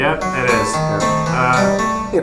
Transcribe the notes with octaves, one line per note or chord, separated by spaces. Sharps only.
F#3
A3 E4 A4
D#3
A3 C4 D#4
E3
G3 D#4
A3